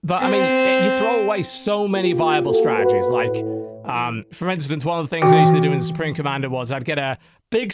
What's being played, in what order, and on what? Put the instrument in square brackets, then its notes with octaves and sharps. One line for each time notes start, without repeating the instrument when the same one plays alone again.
[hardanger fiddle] C4
[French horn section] A#3 F4 G4
A#3 F#4 A4
F#4 B4
A2
[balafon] E3 F#4 G5